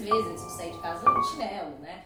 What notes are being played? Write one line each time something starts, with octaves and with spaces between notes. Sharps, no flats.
D6
D6
C#6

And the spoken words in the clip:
vezes antes de sair de casa de chinelo, né?